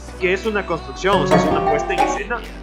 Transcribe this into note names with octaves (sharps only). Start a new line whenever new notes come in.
C#3 F#3 C#5
F3 A#3 D#4 C#6
F4 G4
E5 G5
G3 D#4 F#4 C#5 G5 G#5